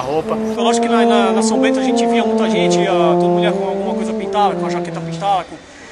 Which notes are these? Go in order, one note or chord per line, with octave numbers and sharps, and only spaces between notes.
A3
A#3
A#3
A3
C4
A#3
A3
F3
F3
G3
A3
G3
F3
E3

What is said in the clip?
roupa. Eu lógico que na, na, na, São Bento a gente via muita gente, ia, todo mundo ia com alguma coisa pintada, com a jaqueta pintada, com